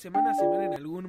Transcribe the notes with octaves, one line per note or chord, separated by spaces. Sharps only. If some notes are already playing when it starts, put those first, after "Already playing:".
D4 G5
F4 G#4 D5